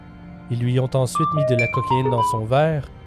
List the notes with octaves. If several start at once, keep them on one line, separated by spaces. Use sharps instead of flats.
D6
D#5
D7
C6
A#5
G#4
B5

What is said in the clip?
Ils lui ont ensuite mis de la cocaïne dans son verre,